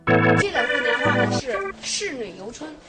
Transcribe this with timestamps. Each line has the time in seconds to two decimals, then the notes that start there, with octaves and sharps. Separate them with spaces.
0.07 A2 E3 B3 A4 C#5
0.55 B4 D5
1.05 A2 G3 B3
1.53 G4